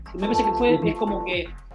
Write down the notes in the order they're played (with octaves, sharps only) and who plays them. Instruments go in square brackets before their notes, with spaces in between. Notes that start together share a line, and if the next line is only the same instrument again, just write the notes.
[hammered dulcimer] F3 A3 F4 B4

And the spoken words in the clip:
Me parece que fue, es como que